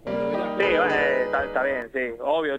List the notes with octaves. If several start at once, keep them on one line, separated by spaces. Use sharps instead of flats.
G3 A#3
D#4 G4
G#4 B4
B4 D#5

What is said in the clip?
Cuando Velasco Sí, está bueno, bien. eh, está, está bien, sí, obvio.